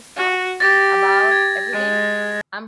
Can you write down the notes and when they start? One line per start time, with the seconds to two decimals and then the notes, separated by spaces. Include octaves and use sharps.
0.17 F#4
0.60 G4 A6 A#6
1.32 G#6
1.73 G#3